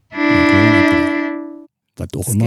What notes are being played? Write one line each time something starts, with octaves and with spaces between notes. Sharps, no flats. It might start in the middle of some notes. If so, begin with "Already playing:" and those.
D4 E4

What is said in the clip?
oder Grown-up oder was auch Scale immer.